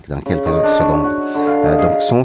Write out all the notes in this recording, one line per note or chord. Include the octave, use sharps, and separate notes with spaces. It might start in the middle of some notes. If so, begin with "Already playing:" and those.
C#3
D#3
D4
C#5
F#4
D3
F5
D#4
G#4